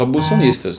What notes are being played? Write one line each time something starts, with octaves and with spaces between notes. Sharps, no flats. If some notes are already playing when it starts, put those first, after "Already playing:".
D#3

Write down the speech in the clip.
abolicionistas,